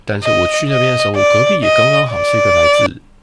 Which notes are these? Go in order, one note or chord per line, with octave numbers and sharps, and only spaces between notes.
D#5
D#5
D5
D#5
D5